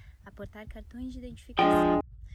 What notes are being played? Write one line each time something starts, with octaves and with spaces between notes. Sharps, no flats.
F3 G#3 D4 D#5 G5